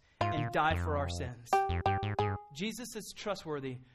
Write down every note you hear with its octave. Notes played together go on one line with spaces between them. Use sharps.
G#2 F4
A#2
F2
G4
F2
G2 G4
G#2
G#2 G#4
G2